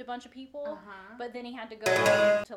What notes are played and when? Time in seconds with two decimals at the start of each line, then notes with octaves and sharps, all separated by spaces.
1.86 F#3
1.96 A2
2.06 G#3